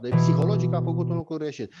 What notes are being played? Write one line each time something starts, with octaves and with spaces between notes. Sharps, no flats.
B2 E3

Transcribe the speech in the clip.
Deci, psihologic a făcut un lucru greșit.